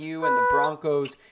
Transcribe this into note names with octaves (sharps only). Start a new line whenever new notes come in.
B4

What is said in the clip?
you and the Broncos